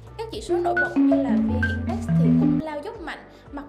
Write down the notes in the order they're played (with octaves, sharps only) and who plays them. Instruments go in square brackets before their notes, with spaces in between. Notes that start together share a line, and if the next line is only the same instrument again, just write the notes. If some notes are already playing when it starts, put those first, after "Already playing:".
[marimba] F4
F5
F#6
C#4
E5
A3
F2
G6
A#3
E3
B3
D4